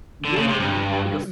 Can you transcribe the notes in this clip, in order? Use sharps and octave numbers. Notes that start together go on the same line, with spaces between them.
D3
C#3
C3
G2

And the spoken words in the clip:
mini megaphone.